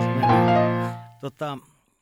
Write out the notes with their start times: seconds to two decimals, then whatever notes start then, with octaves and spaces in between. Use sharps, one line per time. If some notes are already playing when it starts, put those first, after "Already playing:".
Already playing: A#2 F3
0.23 G#5
0.29 A#2 F3 G5
0.48 F5
0.55 D#5